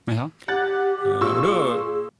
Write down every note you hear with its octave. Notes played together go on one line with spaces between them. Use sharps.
G4 F#5 F#6 A6
A#2 G#4 C#6 E6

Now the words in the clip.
Ja. Uh, og da,